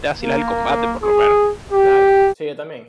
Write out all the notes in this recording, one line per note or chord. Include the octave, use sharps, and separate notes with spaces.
A#3
G#4
G4